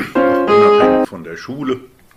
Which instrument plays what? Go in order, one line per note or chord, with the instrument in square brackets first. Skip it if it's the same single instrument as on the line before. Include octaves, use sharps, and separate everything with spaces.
[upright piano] C#4 F4 C5
[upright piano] G#3 [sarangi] G#4
[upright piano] C4 D#4